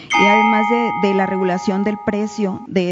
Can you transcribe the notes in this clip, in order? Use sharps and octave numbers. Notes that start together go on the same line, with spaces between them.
G#5 A#5 D#6 C7 C#7 G7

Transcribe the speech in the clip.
Y además de, la regulación del precio de